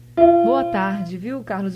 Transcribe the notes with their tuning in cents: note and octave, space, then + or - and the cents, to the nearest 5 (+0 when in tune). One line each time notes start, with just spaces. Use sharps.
F4 -35